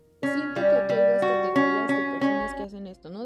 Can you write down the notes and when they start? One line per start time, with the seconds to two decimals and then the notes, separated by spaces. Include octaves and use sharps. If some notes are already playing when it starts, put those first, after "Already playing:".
0.23 C#4
0.56 G3
0.89 G3
1.22 F#4
1.56 C#4
1.89 C#4
2.21 C#4